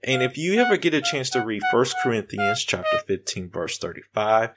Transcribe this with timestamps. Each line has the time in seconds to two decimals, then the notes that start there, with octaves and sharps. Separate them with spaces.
0.13 F5
0.58 F#5
1.03 F5
1.33 F#5
1.63 F#5
1.93 F#5
2.39 F5
2.84 D#5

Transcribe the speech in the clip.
And if you ever get a chance to read 1 Corinthians chapter 15 verse 35,